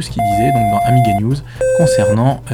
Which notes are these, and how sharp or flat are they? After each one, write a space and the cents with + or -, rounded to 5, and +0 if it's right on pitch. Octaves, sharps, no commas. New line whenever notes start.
F5 -5
C5 -15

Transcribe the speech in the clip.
ce qu'il disait donc, dans Amiga News concernant